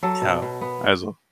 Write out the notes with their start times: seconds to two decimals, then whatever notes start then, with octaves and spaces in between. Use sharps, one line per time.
0.03 F#3 A4
0.22 B2
0.42 B2
0.61 B3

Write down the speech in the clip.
Ja. also